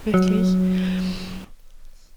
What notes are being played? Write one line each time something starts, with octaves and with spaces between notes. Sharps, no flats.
F#3